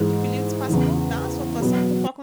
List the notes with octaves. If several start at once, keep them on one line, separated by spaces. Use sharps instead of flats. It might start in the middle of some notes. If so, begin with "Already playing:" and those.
Already playing: G#2 E3 G#3
E2 C#3 E3
B2 F#3 B3 F#4